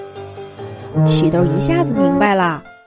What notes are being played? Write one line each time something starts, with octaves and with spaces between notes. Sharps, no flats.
D#3
C#3
C#4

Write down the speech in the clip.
喜豆一下子明白了，